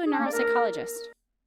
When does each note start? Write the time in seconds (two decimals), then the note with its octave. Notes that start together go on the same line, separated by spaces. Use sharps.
0.06 G#4
0.13 D4
0.19 A#3
0.26 D5
0.32 A#4